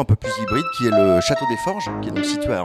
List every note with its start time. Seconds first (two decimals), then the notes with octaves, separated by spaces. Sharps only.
0.24 C5
0.48 E6
0.92 E5
1.36 A#5
1.86 G#1
2.16 D4